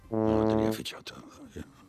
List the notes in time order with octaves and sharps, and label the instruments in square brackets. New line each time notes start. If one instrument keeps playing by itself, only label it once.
[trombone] A2